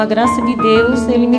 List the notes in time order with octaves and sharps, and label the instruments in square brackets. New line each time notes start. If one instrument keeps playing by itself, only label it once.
[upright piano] D#2 C6
A#3 C6
D#3 D#6
D#2 F6
D#2
A#3